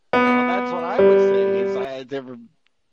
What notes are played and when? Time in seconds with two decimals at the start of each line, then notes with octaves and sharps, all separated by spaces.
0.13 B3
0.99 G3